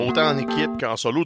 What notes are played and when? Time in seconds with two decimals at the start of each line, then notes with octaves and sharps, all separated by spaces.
0.09 A#3 F#4
0.21 G#4
0.28 G4
0.48 A#3 G4 A4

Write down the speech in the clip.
autant en équipe qu'en solo.